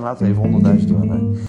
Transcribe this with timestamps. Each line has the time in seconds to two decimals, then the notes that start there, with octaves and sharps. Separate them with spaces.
0.21 G#2 G3
0.44 E3 A3
0.56 G3
0.68 E3 G#3
0.91 G#2
1.03 A3
1.13 G2 A#3